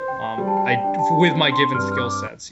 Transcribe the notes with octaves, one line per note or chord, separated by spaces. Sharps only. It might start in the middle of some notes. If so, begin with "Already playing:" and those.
Already playing: C5
G5
G3 G5
A5
G5
G5
D4
A5
C4
C6
G2 F6
F6
D6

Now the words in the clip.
um, I with my given skill sets.